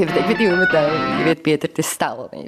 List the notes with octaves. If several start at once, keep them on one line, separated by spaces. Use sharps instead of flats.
F3 F#3
A5
F#5
D#3 D#4
C4 E5
F2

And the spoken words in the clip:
Jy weet, ek weet nie hoe om dit nou, jy weet, beter te stel nie,